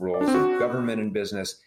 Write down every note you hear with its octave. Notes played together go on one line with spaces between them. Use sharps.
D5
D4
C4
F#4